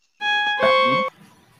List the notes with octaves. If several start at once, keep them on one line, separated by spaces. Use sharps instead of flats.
G#5
C5 C#6